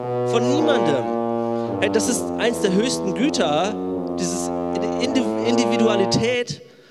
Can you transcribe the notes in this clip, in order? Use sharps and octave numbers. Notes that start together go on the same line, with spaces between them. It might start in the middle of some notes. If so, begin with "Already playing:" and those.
Already playing: B2
A#2
A#2
G2
F2
E2
F2
F#2
F2
A2
A#2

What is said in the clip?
Von niemandem. Hey, das ist eins der höchsten Güter, dieses Individualität